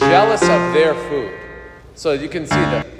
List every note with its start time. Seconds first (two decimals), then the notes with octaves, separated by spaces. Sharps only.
0.01 C#3
0.42 F3
2.51 D2